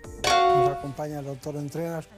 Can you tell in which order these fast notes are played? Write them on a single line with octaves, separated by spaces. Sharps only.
F#5 F#4 F5